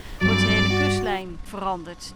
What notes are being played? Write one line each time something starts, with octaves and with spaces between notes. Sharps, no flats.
G2 F#3 C4 D5
F#4